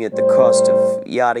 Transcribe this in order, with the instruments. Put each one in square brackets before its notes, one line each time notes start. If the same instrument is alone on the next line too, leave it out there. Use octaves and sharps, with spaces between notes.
[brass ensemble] A2 G3 C5